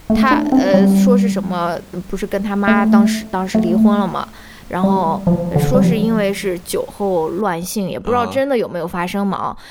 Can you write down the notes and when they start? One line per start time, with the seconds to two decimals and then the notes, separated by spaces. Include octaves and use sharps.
0.10 A3
0.31 D4
0.52 C4
0.74 G3
2.68 A3
3.55 A3
4.84 G3
5.27 F3
5.56 D3
5.74 G3
5.84 F3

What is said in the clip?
他呃说是什么？不是跟他妈当时当时离婚了嘛？然后说是因为是酒后乱性，也不知道真的有没有发生嘛？